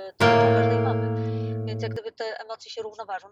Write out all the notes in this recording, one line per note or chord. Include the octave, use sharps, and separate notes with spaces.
A2 A#3 G5